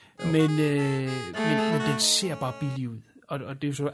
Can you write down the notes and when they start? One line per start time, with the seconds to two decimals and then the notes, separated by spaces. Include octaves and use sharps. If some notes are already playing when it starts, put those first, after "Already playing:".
0.19 G#4
0.39 F#4
0.48 G#4
0.77 A4
1.06 G#4
1.36 A3 G#4
1.57 G#4
1.71 E4
1.79 F#4
2.01 D#4
2.23 C#4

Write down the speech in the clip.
Jo. Men, øh, men, men den ser bare billig ud, og, og det er jo så